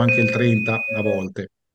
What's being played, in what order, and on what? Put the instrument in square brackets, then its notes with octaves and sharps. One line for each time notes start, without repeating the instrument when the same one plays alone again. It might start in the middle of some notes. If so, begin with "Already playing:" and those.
Already playing: [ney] C5
[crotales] D#7
[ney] C#5
C#5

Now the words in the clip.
anche il 30% a volte.